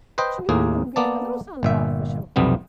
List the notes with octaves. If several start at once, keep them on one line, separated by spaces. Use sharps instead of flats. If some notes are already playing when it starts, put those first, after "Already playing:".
B4 C5 D#5 G5
D#2 A2 A#3 G#4
A#3 B3 D5 A5
G1 A#2 E5
B1 F2 C3 G3 B3